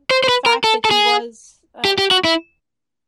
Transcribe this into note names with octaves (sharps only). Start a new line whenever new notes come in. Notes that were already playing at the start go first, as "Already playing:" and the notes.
C5
C5
B4
A#4
A4
A4
G#4
G4
G4
F#4
E4